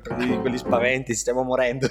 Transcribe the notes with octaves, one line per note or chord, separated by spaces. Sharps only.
B1
A2 F#3 A3 C4
B1
A2 F#3 A3 C4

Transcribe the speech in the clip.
prendevi quegli spaventi, stiamo morendo.